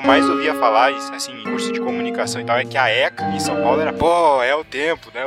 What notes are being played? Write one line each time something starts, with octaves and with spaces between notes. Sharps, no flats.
C#4 G#4
G#3 B3 A#4
F5
A#2
G6
G2 D#3 A#3 G5
C4 A#4 D5